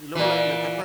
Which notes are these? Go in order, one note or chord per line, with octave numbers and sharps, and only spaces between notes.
A#2 E3